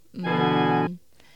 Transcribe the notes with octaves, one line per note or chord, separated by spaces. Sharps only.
B2 D3 G#5